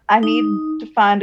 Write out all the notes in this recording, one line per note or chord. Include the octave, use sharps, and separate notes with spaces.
D#4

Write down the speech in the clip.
I need to find